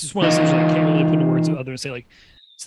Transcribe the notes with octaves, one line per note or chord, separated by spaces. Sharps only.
E3 D#4 F4 D#5